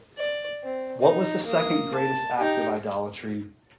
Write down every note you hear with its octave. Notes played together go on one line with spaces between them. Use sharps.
D5
C4
D#4
A#3 D#6
A5
D#4 G4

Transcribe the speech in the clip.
What was the second greatest act of idolatry